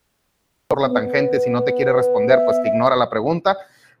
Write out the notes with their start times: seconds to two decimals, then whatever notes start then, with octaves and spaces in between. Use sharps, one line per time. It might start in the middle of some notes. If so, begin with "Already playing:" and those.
0.85 B3
2.30 E5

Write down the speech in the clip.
por la tangente, si no te quiere responder, pues te ignora la pregunta